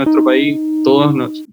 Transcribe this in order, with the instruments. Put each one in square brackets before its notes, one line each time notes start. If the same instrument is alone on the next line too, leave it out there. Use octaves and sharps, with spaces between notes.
[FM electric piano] D#4